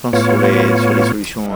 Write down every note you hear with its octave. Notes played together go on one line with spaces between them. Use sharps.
A2 B3 F4 C#5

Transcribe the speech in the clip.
pense, sur les, sur les solutions.